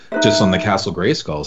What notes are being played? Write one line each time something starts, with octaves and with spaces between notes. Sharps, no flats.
D#4 B4 E5